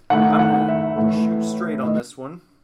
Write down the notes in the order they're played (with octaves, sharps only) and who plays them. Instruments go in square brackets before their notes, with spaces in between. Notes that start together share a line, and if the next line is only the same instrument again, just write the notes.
[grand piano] D#3 A3 E4 F#5
F#5
E5
A2 E3 A3
D#3 A3 D#5